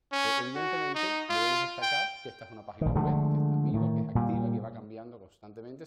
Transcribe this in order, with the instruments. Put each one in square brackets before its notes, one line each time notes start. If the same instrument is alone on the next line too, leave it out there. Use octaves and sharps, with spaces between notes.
[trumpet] C#4
F#4
D#4
F4
G5
[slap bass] A#1 D#3
D3 F3 G#3 A3
A2 D#3
A#2 G3